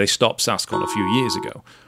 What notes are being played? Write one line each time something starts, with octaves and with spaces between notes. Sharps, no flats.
E4 F#4 A5 A#5 C#6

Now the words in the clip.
they stopped SASCON a few years ago.